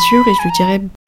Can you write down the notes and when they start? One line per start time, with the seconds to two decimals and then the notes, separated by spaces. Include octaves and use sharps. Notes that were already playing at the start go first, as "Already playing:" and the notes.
Already playing: B5
0.39 G#5
0.50 A#5